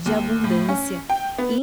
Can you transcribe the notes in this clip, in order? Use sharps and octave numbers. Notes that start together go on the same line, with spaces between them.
D#2
A2
C#4
G5
B3